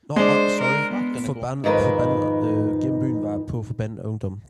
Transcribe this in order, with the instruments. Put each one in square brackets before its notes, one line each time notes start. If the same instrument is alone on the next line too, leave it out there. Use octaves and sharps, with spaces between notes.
[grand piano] G#3 D4 [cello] C5
[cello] A#4
B3
[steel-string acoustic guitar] F2 G#2 D#3 A#4 B4